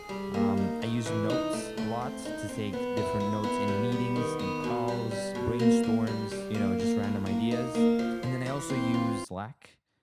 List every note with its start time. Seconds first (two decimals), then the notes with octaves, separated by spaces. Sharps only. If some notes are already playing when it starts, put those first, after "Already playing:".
Already playing: G#4
0.09 G3
0.34 A#3
0.57 D#4
0.82 A3
1.06 E3
1.30 D#4
1.53 A3
1.77 A3
2.01 C4
2.25 D#4
2.49 C4
2.73 B3
2.97 E4
3.20 E4
3.44 B3
3.68 G3
3.92 B3
4.16 D#3
4.39 B3
4.64 B2
4.88 G3
5.11 G3
5.35 B2
5.59 A#3
5.83 A#3
6.07 G3
6.31 G3
6.54 A#3
6.79 A#3
7.03 A2
7.26 A#3
7.51 D#4
7.75 A#3
7.99 F3
8.23 F3
8.46 E3
8.70 C4
8.94 F4